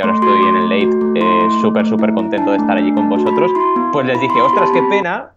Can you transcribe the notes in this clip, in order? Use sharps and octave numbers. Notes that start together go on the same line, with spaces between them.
A3 C6
F#4 C6
A3 D6
A3
F#4
A3
E4 C6
A3
A3
A3
E4
E4
D4 A5
A3
D4
A3 A5
F#4
B5
F#4
E4 C6
B3
B3
E4 B5
C6
B3
B5
G4
A5
C4 B5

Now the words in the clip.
ahora estoy en el late, eh, súper, súper contento de estar allí con vosotros, pues les dije, ostras, qué pena,